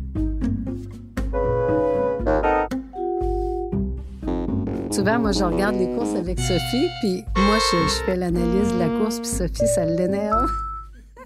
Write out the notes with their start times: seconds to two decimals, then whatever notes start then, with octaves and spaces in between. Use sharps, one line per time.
1.33 C#3 B4
2.25 D#2
2.43 B3 C4 D#4 A4 A#4
2.93 F4 G4 F#5
4.27 F2
4.47 F#2
4.66 F#1
4.90 G#2
5.10 C#3
5.35 G#2
5.52 E2
5.66 B2
6.00 G#2
6.38 B2 F5 F#5
7.36 A4 A#4 C5 C#6
8.36 A#3
9.60 D5
10.32 E6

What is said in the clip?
souvent, moi, je regarde les courses avec Sophie, puis moi, je, fais l'analyse de la course, puis Sophie, ça l'énerve.